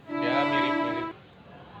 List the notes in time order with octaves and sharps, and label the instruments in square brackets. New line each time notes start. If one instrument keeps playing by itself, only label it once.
[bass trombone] D4 [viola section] E4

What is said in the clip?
Ya mirip-mirip.